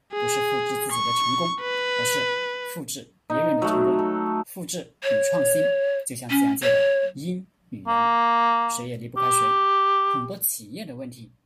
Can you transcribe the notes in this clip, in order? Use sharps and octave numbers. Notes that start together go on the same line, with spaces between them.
G#4
C#6
B4
D#4
F#3 A3
A4
C#5
C#4
C#5
A#3
G4